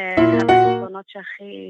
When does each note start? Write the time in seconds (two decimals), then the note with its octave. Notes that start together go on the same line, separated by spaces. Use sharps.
0.17 A#2 E4 E5
0.33 A#3
0.48 A#2 F#4 F#5
0.64 A#3